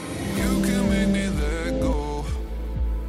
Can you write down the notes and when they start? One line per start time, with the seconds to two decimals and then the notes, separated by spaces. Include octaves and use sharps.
0.21 G#2 D#3 G3
1.62 C#3 E3 G#3 C4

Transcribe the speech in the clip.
You can make me let go.